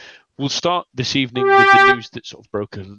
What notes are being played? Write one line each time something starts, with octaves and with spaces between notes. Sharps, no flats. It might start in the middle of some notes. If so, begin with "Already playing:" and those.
G4